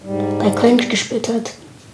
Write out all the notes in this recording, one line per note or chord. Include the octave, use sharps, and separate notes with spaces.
G#2 G3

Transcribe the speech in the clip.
bei Köln gespielt hat.